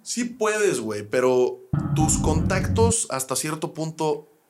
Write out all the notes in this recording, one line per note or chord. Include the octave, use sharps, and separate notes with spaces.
C#3
E1 G3 C4 D4
E1 E2 D#3 F#3
F#2 C#3 E3
A2
F#2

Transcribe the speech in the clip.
Sí puedes, güey, pero tus contactos hasta cierto punto,